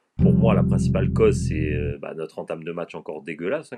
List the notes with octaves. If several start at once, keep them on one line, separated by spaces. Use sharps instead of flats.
E1 C3 F3 G3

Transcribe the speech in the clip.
pour moi la principale cause, c'est euh, bah, notre entame de match encore dégueulasse, hein,